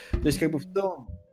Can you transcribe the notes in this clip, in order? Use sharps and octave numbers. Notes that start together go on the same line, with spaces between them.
F4
B3
F#3